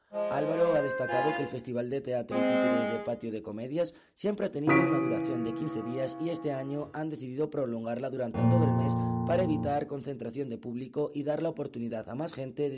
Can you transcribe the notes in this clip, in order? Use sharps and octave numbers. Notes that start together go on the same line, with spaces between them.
F3 G#3
C5
A2 F4 B4 G#5
G#3 C4
C#3 E3 C#4 D#6 B6 D7
F2 A#2